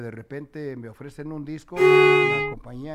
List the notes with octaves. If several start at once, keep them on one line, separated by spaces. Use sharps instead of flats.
D3 F#4 G#4